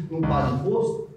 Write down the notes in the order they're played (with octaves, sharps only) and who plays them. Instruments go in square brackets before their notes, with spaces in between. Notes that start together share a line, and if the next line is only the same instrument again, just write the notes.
[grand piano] C#2